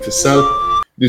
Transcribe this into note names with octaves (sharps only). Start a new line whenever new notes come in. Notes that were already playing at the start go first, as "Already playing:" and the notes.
Already playing: C5
F4
A4 D6
F4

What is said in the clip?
to sell. New